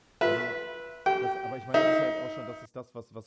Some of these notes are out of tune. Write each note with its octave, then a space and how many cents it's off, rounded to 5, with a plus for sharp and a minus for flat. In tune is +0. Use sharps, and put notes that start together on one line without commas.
F4 +0 B4 -15 E5 +0
G4 -35 G5 -25
D#4 +25 E5 +0